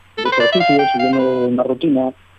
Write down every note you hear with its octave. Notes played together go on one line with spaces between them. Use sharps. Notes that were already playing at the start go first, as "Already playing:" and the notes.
A4
B4
C5
D5
E5
F5
G5
F5
C5
B4